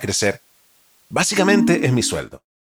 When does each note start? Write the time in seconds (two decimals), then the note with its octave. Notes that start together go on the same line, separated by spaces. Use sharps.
1.36 D#4
1.45 A#3
1.53 C#4